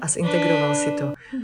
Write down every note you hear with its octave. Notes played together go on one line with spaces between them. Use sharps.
D4 B4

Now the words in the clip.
a zintegroval si to. Mm-hmm.